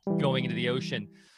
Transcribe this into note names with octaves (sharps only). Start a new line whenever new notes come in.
E3 G3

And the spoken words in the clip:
going into the ocean,